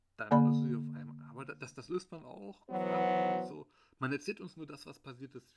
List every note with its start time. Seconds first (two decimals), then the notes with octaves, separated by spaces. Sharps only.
0.31 D3 A#3 D5 B5
2.70 E3 F#3 B3 F#4 C5